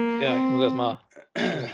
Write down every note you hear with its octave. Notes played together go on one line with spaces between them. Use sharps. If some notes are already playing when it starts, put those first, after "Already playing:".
Already playing: A#3
C4